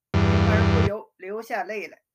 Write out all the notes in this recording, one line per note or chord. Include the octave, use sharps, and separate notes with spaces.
E2 G2